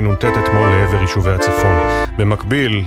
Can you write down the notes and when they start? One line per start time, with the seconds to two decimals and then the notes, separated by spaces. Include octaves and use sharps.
0.09 D5
0.23 C4 E4 A4 E5
0.42 C5
0.61 D5
0.81 G5
0.95 G5
1.09 E5
1.24 D5
1.37 D4 F4 A4 C5
1.57 A#4
1.77 A#4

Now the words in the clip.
נ"ט אתמול לעבר יישובי הצפון. במקביל,